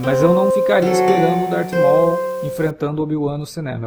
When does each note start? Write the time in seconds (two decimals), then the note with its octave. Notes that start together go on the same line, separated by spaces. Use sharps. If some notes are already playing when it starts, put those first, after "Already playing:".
0.03 C4
0.82 F#3 A4
1.08 D5
1.72 C5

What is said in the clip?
Mas eu não ficaria esperando o Darth Maul enfrentando o Obi-Wan no cinema.